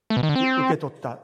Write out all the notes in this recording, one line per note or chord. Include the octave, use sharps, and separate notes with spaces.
A3
B2
D#3
D3
C4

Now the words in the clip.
受け取った。